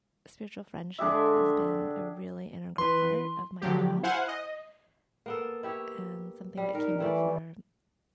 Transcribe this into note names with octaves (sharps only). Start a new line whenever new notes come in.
D3 G#3 G4 E5
E3 B4 C6
D3 F3 F#3 G4
E4 C5 F5 F#5 G#5
D#5
A#3 B3 A4
E4 G4 C#5
G3
G3 D#4 A#4
E3 G3 A3 D5